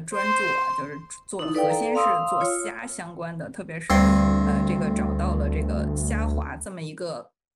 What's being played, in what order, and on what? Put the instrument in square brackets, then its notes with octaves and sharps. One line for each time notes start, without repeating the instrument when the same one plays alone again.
[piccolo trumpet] C5 [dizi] C6
[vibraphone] D#4 E4
A4 B4 D5 F5 G5
A4 D5 A#5
F5 C6 D#6 E6
F4 C#5 E6
[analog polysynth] D2 [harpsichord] G2 C4 C6